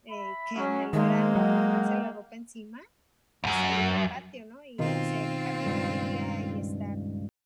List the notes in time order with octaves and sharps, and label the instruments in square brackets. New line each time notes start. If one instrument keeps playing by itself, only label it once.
[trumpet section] E5 B5
[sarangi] F#3 [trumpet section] C#4
[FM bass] D#3 [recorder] G#3 [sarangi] A#3 [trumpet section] C5
[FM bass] F#3 [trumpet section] D#5 F#5 G5
[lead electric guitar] C#2 F#2
[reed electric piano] B2 D#3 D#4 [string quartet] C4 F4
[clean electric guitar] C#2 G2